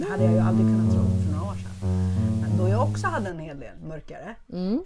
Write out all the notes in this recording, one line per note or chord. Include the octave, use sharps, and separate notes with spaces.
A2
A2
F#2
F#2
A2
G#2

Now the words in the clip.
Det hade jag ju aldrig kunnat tro för några år sedan. Då jag också hade en hel del mörkare Mm.